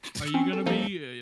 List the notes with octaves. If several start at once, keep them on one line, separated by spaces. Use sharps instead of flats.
E6 C#7
C4 C#4
A4
F3 A#3 D#4 A4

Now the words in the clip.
Are you gonna be?